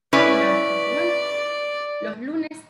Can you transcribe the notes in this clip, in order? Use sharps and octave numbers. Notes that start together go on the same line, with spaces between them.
C#4 E4 B4 D5